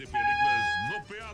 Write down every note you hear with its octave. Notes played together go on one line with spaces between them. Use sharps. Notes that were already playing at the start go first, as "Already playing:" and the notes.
G#5